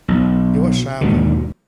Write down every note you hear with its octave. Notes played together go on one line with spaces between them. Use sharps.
B1
D#2 G#2 B2 D3